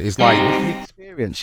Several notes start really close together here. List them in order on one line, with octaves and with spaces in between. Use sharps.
G3 D#4 C4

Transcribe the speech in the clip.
Is like it's the experience.